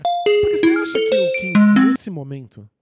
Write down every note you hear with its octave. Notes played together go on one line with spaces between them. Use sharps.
F5
G#4
E4
F6
A4
C5
D7
G#3
C4